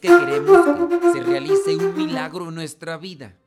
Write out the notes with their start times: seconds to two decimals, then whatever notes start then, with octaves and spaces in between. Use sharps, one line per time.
0.07 F4
0.31 A4
0.46 G4
0.54 F4
0.65 D4
0.78 F4
0.90 F4
1.01 F4
1.25 F4
1.48 G4
1.63 G4
1.79 G4
1.95 D#4
2.10 C4